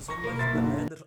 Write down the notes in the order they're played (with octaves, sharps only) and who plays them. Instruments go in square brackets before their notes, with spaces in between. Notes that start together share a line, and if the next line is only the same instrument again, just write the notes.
[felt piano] C#6 A#6
[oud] B2 A#3 A#4
[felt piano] E5 C6 A6
F#1 D3